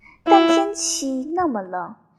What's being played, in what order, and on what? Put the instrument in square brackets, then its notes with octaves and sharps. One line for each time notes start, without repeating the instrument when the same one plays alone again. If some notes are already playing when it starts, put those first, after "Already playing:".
[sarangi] E4